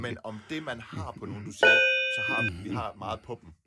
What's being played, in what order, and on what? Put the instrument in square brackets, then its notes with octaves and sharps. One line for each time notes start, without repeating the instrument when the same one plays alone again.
[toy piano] C5 [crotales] G6 D#7 F#7